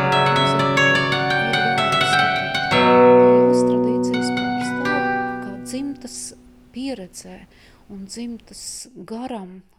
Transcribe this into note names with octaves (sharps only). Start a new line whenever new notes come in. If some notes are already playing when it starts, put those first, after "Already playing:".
Already playing: C#3 F#3 D5
E5
F#5
E5
D5
C#5
D5
F#5
G5
F#5
E5
E5
F#5
G5
F#5
G5
F#5
B2 F#3 E5
F#5
F#5
B4
G4